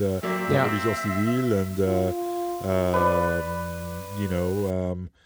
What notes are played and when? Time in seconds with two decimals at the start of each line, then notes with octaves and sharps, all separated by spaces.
0.23 F#3 A#3 C4 D5 E5
1.86 F4
2.94 B4 D5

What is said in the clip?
Uh, La Yeah. religion civile, and uh, um, you know, um,